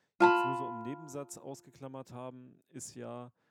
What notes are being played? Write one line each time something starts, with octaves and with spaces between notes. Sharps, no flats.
F4 A5 B5